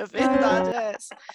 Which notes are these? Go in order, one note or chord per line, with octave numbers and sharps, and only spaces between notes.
C4 C#4
C#4
F#3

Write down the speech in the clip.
A verdade é essa.